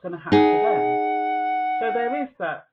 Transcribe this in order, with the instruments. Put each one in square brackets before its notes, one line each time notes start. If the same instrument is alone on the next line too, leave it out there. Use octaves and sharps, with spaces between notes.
[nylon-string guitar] D#4 G#4 [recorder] F#5